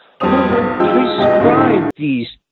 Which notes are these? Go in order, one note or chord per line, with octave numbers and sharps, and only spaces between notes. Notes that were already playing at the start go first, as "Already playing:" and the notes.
F2 G3 B3 C5 D#6 F7
B1 B3
F3 G#3 G5 E6
B2 G#3 G4 D#5
C#2 A2 D3 A#3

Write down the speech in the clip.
who would prescribe these